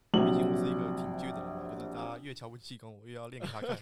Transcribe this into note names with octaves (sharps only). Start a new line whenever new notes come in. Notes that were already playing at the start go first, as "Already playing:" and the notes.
A#1 C3 F#3 F#7